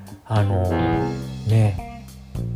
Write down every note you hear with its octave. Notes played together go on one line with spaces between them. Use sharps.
E2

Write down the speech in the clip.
あのね